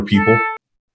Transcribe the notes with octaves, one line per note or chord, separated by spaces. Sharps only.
A4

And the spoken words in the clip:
people.